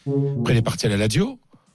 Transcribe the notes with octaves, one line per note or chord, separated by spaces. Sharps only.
C#3
A#2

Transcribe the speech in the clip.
Après, il est parti à la Lazio,